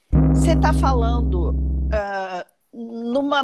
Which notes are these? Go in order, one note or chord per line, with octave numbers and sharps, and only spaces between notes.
C2 D#3 C4